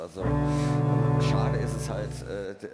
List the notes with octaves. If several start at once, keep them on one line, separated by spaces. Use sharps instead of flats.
B1 D3